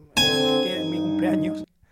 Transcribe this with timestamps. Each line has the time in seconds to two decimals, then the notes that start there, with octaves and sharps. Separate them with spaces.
0.17 D3 C4 G#5
0.75 G2 D#4